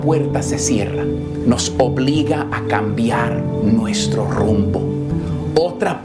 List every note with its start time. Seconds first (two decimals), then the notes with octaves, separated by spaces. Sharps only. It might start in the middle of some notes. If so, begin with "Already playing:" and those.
Already playing: C#3
0.11 C#4
0.30 F2 D4
0.49 C#4
0.67 C#3 D4
1.03 E2
1.41 F2
1.78 C#3
2.15 G#2 C#4
2.51 G#2
2.89 D3
3.25 G2
3.62 E2 G#3
3.99 C#3
4.31 A#3
4.36 F#2 A3
4.55 G#3
4.73 C#3 G3
5.11 F2 E3
5.21 D#3
5.31 D3
5.42 D#3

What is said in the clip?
puerta se cierra, nos obliga a cambiar nuestro rumbo. Otra